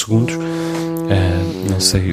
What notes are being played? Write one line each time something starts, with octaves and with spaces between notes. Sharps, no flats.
E3
F#2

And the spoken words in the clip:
segundos. Uh, não sei